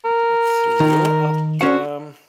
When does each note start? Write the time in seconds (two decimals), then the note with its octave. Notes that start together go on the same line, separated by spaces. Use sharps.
0.05 A#4
0.80 D#3 D#4
1.61 C#4 F#4 C5 F#5